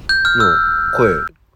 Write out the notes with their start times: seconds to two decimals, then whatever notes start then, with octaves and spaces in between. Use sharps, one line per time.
0.09 G6
0.25 F6
0.40 E6